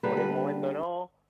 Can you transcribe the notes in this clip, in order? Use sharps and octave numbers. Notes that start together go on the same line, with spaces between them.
D3 G3 A#3 B4
B4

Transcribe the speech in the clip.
Por el momento no.